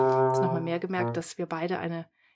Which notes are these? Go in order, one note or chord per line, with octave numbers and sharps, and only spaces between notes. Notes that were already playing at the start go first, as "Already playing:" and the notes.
Already playing: C3
A#2